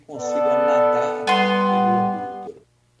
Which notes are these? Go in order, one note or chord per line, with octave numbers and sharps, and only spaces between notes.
B3 A4 D5
G3 B3 C6